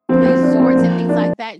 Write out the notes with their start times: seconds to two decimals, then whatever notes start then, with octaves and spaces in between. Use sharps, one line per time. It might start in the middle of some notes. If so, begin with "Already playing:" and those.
0.09 D2 D3 F3 C4
0.26 C4
0.43 D4
0.60 C4
0.75 F2 F3 A#3
1.09 D4